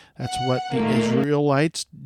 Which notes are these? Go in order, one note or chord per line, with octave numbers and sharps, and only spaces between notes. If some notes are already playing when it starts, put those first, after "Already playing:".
F#5
A#2 D#3 A3 A#3